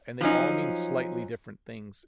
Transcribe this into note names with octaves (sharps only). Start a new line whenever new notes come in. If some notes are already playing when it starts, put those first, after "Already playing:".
F3 F#3 C#4 D#4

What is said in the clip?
and they all mean slightly different things.